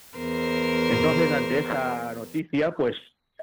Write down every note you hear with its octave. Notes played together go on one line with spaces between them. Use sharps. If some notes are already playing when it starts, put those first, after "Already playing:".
E2 A#4 C5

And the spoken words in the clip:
Entonces, ante esa noticia, pues